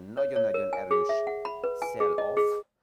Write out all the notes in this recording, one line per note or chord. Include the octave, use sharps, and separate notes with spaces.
C#5
C#5
A#4
G#5
G#4
E5
F#5
B5
B4
G#5
G#4
D#5
G#4